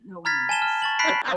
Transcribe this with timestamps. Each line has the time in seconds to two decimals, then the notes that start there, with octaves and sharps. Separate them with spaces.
0.25 A#5 B5 F6 G#6 A6 B6
0.49 G#5 A5 E7 G7
0.62 F6
0.82 C#6 A6 F#7
0.99 B5 F#6 B6 C7 D7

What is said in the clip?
no one noticed I